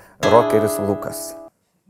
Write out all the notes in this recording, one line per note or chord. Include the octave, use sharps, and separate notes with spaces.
D4 E4 G#4